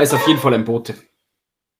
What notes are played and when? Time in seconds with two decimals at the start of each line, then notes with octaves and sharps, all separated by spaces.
0.10 A4
0.15 A#5
0.21 C#5
0.26 C5